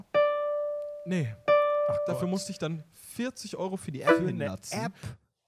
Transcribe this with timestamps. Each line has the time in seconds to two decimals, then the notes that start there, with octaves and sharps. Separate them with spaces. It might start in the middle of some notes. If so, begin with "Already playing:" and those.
0.14 D5
1.48 D5
4.07 E4 B4 D5